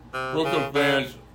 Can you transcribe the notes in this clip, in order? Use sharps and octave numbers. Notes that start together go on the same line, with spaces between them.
C3
C#3
D3